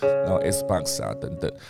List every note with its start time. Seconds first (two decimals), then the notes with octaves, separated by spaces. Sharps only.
0.02 C#3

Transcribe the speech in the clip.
然后 Xbox 啊等等。